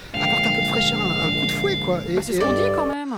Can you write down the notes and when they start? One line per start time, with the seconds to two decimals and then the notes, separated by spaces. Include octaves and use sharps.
0.14 A#1 G#2 D3 F5 G5
2.40 G2 A4 D5 D#5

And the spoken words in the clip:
apporte un peu de fraîcheur, un, coup de fouet, quoi. Et, bah, c'est ce qu'on dit quand même.